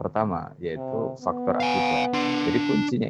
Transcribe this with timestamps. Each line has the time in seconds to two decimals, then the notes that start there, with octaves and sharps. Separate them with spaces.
0.76 C3
1.21 B3
1.60 F5 G#5
2.14 D4 C6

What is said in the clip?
pertama yaitu faktor akidah. Jadi kuncinya